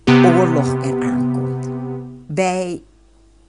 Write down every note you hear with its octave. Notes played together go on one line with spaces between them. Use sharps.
C3 B3 G4